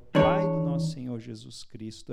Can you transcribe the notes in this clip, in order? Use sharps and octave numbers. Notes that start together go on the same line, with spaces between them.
E2 D4 C#5